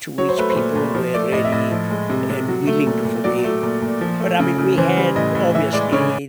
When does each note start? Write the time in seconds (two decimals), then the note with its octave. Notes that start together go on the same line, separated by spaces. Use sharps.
0.18 F#3 C#5
0.29 C5
0.38 A3 B4
0.50 C5
0.56 A#2
0.76 A#2
0.95 F3 C5
1.14 A3 D5
1.33 A2 D#5
1.45 E5
1.52 A2 D#5
1.71 F3
1.90 G#3
2.10 C3
2.29 C3
2.48 F#3
2.67 A3
2.87 A#2
3.05 A#2
3.24 F#3 D5
3.44 A3
3.63 A#2
3.82 A#2
4.01 F3
4.20 A3
4.40 C#3
4.58 C#3
4.78 E3 C5
4.97 G3
5.16 A2 D#5
5.35 A2
5.55 E3 E5
5.73 G#3 D5
5.92 C#3 C#5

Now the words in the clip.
to which people were ready and willing to forgive. But I mean, we had obviously